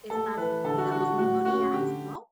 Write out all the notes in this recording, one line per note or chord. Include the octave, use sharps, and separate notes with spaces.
A3 A4
E3 B4
D3 A4
F#4
D4 F#4
F#4
A2 F#4
C#4 F#4
D3 G4